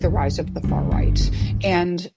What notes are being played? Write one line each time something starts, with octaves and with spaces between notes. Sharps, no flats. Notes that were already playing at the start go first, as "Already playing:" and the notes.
C2 F#2
C#2 F3
G1
F#2
G#2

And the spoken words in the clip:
the rise of the far right. And